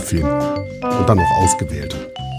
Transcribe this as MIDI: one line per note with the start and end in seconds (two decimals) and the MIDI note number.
0.23 0.59 62
0.83 1.10 59
1.18 1.55 81